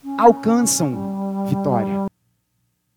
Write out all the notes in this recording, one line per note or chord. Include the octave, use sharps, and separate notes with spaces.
C#4
G3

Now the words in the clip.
alcançam vitória.